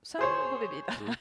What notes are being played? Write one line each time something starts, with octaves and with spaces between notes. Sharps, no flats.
G#4 C5 C#5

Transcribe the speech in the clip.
Sen går vi vidare. Mm.